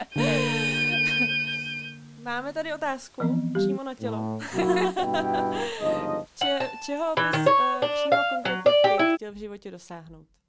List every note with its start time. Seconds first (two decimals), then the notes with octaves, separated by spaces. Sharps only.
0.16 D3 A#3 G6 D#7
3.20 E3 F3 B3 C4
3.55 G3 G4
4.01 A2
4.54 F#3 A#3 E4 F#4
5.00 G2 B2 E4 G5
5.80 G1 C#2 F3 D#4 D#5
6.41 F#5
6.60 A5
7.17 E3
7.33 D#3
7.46 C#5
7.82 D4
8.12 F5
8.45 F#3
8.66 D5
8.84 G4
8.99 E4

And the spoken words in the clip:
Máme tady otázku přímo na tělo. Če, čeho bys uh, přímo konkrétně ty chtěl v životě dosáhnout?